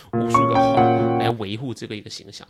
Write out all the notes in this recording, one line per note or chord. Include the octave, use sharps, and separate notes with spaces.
A#2
C#4 C#6
C#4 G5
A#2 F#5
A#2